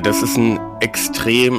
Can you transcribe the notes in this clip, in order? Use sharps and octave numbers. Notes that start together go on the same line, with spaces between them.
C#4 E4
G#2
F#3 E4
A3
C#4 E4
D4
E4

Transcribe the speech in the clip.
das ist ein extrem